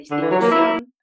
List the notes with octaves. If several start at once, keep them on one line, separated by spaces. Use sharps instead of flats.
D3
E3
F#3
A#3
E4